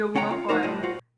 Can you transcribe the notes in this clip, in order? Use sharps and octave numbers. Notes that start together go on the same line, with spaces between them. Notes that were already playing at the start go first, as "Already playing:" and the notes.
C#2 C#4 F#5 G5 A#5
F4
F3 A3 C4 D#4 A#4 C5
A2 G3 D#5
F4 F#4 C5